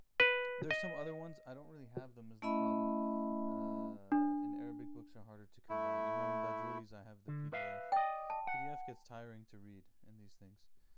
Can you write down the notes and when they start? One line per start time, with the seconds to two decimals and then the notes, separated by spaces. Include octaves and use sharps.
0.20 B4
0.71 D#5
2.42 A3 C#4 E4 D#5 E5 B5
4.12 D4
5.69 A3 E4
7.28 D3
7.53 B4 E5 F5
7.92 D5 D#5 G5
8.30 A5
8.47 F#5